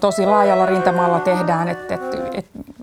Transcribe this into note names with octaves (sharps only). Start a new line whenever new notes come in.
E5
B4
E5
F#4
C5
F#4
D4
D#4
D5
F#4
F#4
C4
F4